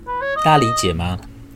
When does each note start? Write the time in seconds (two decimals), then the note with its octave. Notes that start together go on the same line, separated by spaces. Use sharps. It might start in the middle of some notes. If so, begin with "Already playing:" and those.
0.07 B4
0.22 C#5
0.36 D#5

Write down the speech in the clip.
大家理解吗？